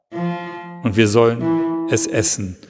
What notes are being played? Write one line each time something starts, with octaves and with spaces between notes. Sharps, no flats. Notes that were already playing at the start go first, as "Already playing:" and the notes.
F3
E3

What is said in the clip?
Und wir sollen es essen.